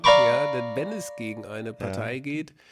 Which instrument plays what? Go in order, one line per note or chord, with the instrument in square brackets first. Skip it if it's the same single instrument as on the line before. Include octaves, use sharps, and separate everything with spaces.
[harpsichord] D5 F5 A#5 B5 C#6 D6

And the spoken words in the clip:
ja, denn wenn es gegen eine Partei ja. geht